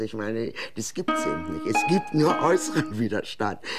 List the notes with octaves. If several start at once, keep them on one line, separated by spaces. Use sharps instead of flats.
D#4
G#5
D#4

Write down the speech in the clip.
Ich meine, das gibt es eben nicht. Es gibt nur äußeren Widerstand.